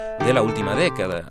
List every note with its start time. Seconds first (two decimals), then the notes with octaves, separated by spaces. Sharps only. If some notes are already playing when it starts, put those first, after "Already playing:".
Already playing: A3
0.20 D#3 G4
0.48 A4
0.61 C3
0.75 G4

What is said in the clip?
de la última década.